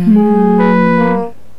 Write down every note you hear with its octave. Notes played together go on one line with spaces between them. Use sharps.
G#4
B4
A#3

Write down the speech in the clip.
うん。